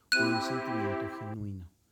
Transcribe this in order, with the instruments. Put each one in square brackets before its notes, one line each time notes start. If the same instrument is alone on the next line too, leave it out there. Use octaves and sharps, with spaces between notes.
[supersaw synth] C4 E4 G4 [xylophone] F#6 D#7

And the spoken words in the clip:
un sentimiento genuino.